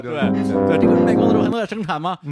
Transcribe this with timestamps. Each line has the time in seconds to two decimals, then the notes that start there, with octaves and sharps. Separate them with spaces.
0.22 G#2 G3 C4
0.53 G2
0.82 G2 A#2 F3 C4
1.14 G#2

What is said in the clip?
对对对，这个卖光了之后还能再生产吗？